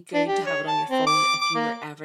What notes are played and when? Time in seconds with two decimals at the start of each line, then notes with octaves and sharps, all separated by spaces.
0.14 D4
0.28 G4
0.46 C#5
0.68 A5
0.91 C4
1.07 D6
1.41 D6
1.55 A#3